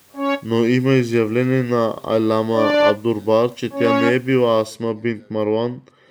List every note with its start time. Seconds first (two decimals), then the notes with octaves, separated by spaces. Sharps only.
0.16 C#4 C#5
2.54 D4 D5
3.73 C#4 C#5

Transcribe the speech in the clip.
но има изявление на Алама Абдурбар, че тя не е била Асма бинт Марван,